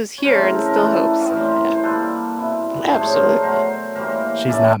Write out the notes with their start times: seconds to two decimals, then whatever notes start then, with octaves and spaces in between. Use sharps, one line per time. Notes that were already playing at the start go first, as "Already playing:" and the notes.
0.18 C#5
0.24 C#3 E3 A3 C4 A#4 C5
0.54 A4
0.66 A#4
0.77 E3 A3 D4 A4 B4
1.30 A2 E3 G3 C4 A#4 C5
1.75 C5
1.83 A#2 G3 A#3 A4 B4
2.37 B2 G3 C4 E4
2.89 G#2 F3 A3 D4 C5
3.01 C#5
3.13 A#4 C5
3.42 B2 F#3 A3 A#4 C5
3.95 A2 E3 G3 A#3 A#4 C5
4.49 E3 A3 C#4 D5 E5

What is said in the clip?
is here and Still Hopes. Oh, yeah. Absolutely. She's not